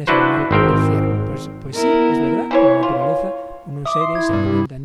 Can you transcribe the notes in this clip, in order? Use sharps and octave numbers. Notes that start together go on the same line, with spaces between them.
D4 E4 F#4 B4 C5
G#1 C4 A#4 G5
B3 E4 A#4
E3 E4 C#5
F4
E5 D6 D#6
C6
E4 G#6
G2 G3
E4 G4